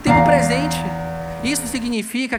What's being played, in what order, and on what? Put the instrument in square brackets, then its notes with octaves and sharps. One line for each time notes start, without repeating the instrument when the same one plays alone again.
[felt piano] E2 D5 F5 A#5 C7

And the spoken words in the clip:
tempo presente. Isso significa